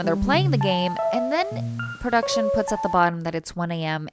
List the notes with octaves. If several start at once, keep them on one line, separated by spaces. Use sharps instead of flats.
G3
C#3
A5
E5
A#2
F6
C#5
A5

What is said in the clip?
and they're playing the game. And then production puts at the bottom that it's 1 a.m.